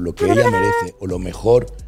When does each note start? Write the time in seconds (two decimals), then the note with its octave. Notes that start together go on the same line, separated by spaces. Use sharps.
0.20 G#4
0.28 F4
0.36 C#5
0.44 B4
0.52 A#4